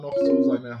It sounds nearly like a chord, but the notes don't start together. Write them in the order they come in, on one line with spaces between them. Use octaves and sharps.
C#5 F4 C#4 A#4 C4